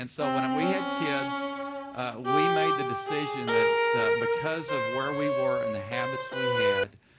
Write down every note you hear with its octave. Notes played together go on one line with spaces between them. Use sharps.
C4
C#4
G4
G#4
A#4
C5
C#5
C5
B4